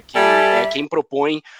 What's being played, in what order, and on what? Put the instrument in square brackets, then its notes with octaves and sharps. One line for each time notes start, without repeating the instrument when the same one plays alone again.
[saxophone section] G3 [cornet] A4 [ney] E5 [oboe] G#5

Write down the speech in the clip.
Que é quem propõe